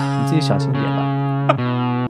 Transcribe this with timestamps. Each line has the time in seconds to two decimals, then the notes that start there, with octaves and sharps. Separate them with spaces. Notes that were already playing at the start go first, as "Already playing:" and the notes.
Already playing: C#3
0.75 C#3
1.58 B2